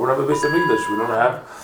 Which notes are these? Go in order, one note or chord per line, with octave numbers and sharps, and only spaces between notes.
B5
G#6
B5